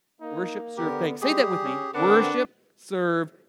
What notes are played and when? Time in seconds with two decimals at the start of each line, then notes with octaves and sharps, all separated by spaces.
0.21 A#3 D#4
0.77 D3 B3 G4 A#4
1.21 G3 G#3 G4 G#4
1.64 C#4
1.94 D3 C4 D4 A#4 B4 F#5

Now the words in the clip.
Worship, serve, thank. Say that with me worship, serve,